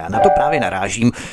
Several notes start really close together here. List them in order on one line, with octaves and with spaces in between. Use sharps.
G5 D5 F#5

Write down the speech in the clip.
A na to právě narážím,